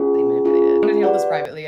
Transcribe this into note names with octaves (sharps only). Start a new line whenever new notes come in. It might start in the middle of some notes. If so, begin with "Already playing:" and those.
Already playing: C#4 F4 G#4
C#4 F4 G#4
G4 B4 D5 F#5